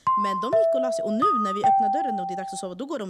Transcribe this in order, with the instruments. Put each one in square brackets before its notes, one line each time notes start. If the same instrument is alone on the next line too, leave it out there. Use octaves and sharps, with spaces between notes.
[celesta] C6
E5
D#6
G5